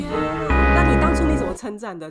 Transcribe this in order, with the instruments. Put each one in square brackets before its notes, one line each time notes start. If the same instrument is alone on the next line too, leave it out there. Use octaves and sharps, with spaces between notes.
[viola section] D#3 A4
[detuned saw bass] C2 [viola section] G#3 F4 [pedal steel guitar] C#4 B4 D#5